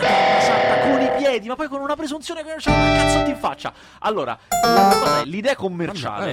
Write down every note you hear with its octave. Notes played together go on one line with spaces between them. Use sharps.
B4 C5 D#5 E5 F#5 G5
G#1 D3 D4 G4 E5
F5
A#3
G3
A4
D3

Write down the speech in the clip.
Madonna santa, con i piedi, ma poi con una presunzione che c'ha a cazzotti in faccia. Allora, la, la cosa è l'idea commerciale.